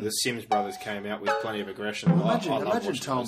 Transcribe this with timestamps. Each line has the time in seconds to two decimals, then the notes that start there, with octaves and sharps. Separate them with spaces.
0.52 F#5
1.27 A4 C#5 G#5 D#6 F#6
2.06 E3 F3 C4